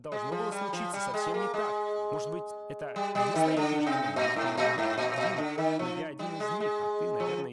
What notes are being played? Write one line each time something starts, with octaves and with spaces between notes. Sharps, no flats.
G#3
F3
G3
F3
G3
G#3
A#3
G#3
G3
G3
D#3
D3
C3
A#2
G#2
A#2
G#2
A#2
A#2
D3
D#3
F3
G3
G#3
G#3
F3